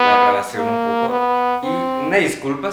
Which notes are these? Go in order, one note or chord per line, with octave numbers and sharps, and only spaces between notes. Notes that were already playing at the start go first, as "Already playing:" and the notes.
Already playing: B3
A#3
B3
C4